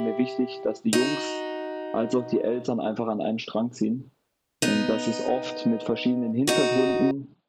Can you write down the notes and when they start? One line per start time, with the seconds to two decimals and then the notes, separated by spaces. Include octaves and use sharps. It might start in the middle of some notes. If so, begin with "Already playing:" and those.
Already playing: E4 G4
0.93 D#4 F#4
4.62 B3 D#4
6.47 D#4 F#4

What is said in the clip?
mir wichtig, dass die Jungs als auch die Eltern einfach an einen Strang ziehen und das ist oft mit verschiedenen Hintergründen,